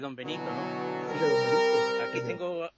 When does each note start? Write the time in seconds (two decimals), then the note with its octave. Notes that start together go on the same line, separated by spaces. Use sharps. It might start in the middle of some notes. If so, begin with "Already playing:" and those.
0.23 B2 D3 E3 F#3
1.08 G3 C4 A#4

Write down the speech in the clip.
Don Benito, ¿no? Sí. De Don Benito. Aquí tengo,